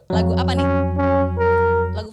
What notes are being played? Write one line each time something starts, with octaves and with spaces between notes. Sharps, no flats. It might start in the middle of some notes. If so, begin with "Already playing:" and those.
F2 F#3
C#4
C#4
A#4